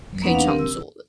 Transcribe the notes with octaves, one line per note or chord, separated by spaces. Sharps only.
A#3 B3 C#4 D#4 B4 F#5
D4 F5
C4 G4 A#4
E6